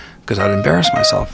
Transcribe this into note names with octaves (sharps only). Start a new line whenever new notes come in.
D#5
F5
D#5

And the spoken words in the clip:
because I'd embarrassed myself.